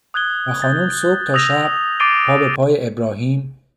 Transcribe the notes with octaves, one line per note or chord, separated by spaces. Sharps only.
D#6 F#6 G#6 G7
G6 A6
D#6 E6 G6 A#6 F7
D6 A6 C7 D7 D#7 G7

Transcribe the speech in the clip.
و خانوم صبح تا شب پا به پای ابراهیم